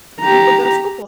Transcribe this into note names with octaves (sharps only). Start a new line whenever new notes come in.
G4 A#5